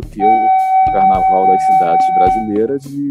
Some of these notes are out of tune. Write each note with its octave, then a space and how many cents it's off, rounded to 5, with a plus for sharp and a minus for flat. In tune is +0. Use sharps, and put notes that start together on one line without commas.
F#5 +45